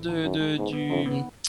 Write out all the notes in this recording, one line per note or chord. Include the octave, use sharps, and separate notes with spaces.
D#3
F#2 D#3
G#3
G#2 B3
B3
F2 D#3
B3